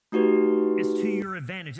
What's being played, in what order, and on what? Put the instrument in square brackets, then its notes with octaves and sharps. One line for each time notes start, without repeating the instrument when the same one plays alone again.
[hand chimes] A3 D#4 F#4 G4 B4